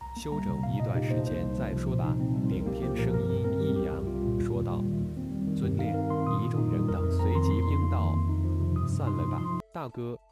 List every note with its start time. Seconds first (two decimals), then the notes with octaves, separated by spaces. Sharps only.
0.01 C2 A#5
0.17 A#3
0.32 G3 A#5
0.49 C3
0.63 A#2 F5
0.80 A#2 D#5
0.95 D#4 G4
1.10 A#3 C5
1.27 C2 C5
1.42 C2
1.58 F3
1.73 C3
1.89 A#2
2.04 D#4
2.20 C4
2.36 G3
2.51 C2 A#4
2.66 A#3 G4
2.82 F3 G4
2.98 A#2 A#4
3.14 G2 A#4
3.29 G2 A#4
3.44 C4 A#4
3.61 G3 G4
3.76 C2 G4
3.92 C2
4.07 G3 F4
4.24 A#2
4.38 D#2
4.55 D#2
4.71 G3
4.85 D#3
5.01 D#2
5.17 C4
5.32 G3
5.47 D#3
5.63 G2 G4
5.79 D#4 F5
5.94 C4 A#4
6.10 D#3 C6
6.26 A#2 D#6
6.41 A#2
6.58 D#4
6.72 G3
6.88 F2 A#4
7.04 F2 A#4
7.19 C4 A#5
7.35 D#3 C6
7.51 F2 C6
7.67 D#4
7.83 A#3
7.98 D#3
8.13 F2
8.29 D#4
8.44 F3
8.60 C3
8.76 G2 D#6
8.92 G2
9.06 D#4 C6
9.23 F3
9.38 C6